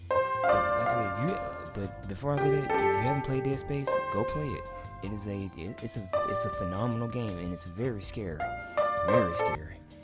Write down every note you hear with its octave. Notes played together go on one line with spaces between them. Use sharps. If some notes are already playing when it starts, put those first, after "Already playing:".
C5
F5
D5
F5
G4
A4
G4
C5
D5
F5
D5
C5
D5
A4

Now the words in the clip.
because, like I said, if you uh, but before I said it, if you haven't played Dead Space, go play it. It is a it's a it's a phenomenal game and it's very scary, very scary